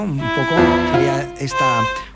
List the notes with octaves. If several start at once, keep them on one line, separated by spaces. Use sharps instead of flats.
E4
E2 F3
F4
C5